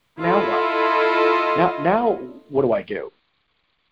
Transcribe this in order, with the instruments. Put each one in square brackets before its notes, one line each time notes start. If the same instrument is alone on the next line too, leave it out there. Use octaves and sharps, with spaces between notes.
[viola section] E4 F4 A4 D#5